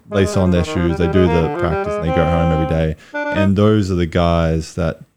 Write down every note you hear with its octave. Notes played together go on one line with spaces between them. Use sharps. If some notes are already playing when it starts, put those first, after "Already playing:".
G#3
G#3
G3
F3
D#3
D#3
F3
G3
G3
G#3
A#3
D3
F3
G3
G#3
C4
D4
D4
D#4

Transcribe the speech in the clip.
lace on their shoes they do the practice and they go home every day. And those are the guys that